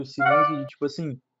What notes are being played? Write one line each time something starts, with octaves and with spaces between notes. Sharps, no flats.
F5
F#5
D5